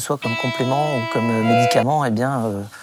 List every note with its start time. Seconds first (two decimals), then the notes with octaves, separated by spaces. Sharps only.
0.24 E4
1.43 B4 F5